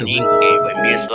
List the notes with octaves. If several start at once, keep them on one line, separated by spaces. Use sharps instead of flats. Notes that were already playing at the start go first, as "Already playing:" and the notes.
D#4 G#4 A#4 D#5 E5
C2 G#3 C#4 E5 G#5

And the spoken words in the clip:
Monín, ahorita. que envíe su